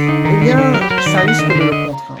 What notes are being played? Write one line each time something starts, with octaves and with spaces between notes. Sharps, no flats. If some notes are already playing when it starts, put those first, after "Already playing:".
Already playing: D3 D5
D#4
D#3
D3
D3
F#3 A#4
G4
F#3 A#4
C5
D#3 D5
D#5
D#3 F#5
D3 D#5
C5
D3
D5
D3 D#5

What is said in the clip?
eh bien ça risque de le contraindre.